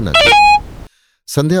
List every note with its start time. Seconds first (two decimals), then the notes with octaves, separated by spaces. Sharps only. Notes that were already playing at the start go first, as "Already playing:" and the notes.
0.15 E5
0.21 D5
0.26 A#4
0.32 G#5